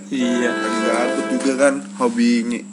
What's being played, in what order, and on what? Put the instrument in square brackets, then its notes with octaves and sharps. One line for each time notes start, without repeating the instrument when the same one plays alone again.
[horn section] C3 A3 E4 [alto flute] C5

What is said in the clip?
Iya. Lagi gabut juga kan hobinya